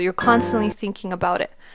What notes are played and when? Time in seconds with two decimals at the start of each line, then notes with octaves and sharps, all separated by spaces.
0.21 G2 F3 G#6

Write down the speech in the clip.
You're constantly thinking about it.